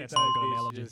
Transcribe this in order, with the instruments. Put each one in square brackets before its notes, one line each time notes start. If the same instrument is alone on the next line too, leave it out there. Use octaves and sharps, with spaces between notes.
[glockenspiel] C6